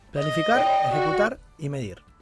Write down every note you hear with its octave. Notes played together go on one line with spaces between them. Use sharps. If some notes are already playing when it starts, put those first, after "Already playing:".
D#5
C#5 D5 G5
F#4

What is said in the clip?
Planificar, ejecutar y medir.